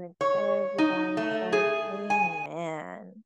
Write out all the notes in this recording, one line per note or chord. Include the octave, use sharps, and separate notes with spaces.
C#5
D#4
A3
G#4
G#5